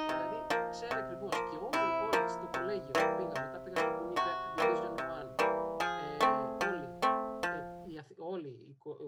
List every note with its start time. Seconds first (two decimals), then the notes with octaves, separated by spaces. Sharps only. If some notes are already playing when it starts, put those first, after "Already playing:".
Already playing: D#4
0.09 C3
0.50 F3 A#3
0.91 C3
1.32 F3 A#3
1.73 C3 E4
2.13 F3 A#3
2.54 C3
2.95 E3 G3 A#3
3.35 C3
3.76 E3 G3 A#3
4.16 C3 F#4
4.58 E3 G3 A#3
4.98 C3
5.39 E3 G3 A#3
5.80 F3 G#4
6.20 A3 C4
6.61 F3
7.02 A3 C4
7.43 F3